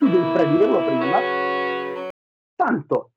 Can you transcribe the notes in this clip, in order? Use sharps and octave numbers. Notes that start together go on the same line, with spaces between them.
B2 A#3 E4
C#3 F#3 C#4 F#4 B4
F#3 C#4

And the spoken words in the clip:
tu devi predirlo prima. Tanto